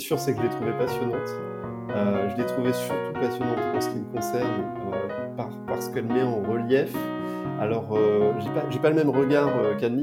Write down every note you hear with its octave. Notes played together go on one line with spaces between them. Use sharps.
C#3 F4
C#3 D#4 F#4
C#3 F4 G#4
B4
A#2 F#4 A#4
A#2 G#4 B4
F#3
A#2
B2 B4 D#5
B2 C#5 F5
F#3 B4 D#5
B2 B4 D#5
B2 A#4 C#5
B2 F#4 A#4
B2 D#4 F#4
F4 G#4
B2
D#4 F#4
G#3
G#3 F4
B2 D#4 F#4
F4
B2
F4
G#3 A#4 C#5
B4 D#5
B2
G#3
B2 F#4 A#4
B2
D#4 F#4
G#3
G#3 F4
B2
F#3 D#4
F#3
C#3
C#3
F#3 D#4
C#3 F4
C#3 D#4 F#4
C#3
F3
G#4 B4
C#3
B4 D#5
G#3 B4 D#5
A#4 C#5